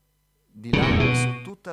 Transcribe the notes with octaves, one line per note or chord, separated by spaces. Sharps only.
C#3
A#2
E2
B2